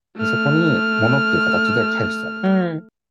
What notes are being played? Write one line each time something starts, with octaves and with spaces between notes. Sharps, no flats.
A3 F6